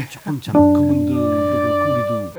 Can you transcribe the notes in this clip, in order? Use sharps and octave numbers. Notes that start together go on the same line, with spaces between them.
F#2 D4
D5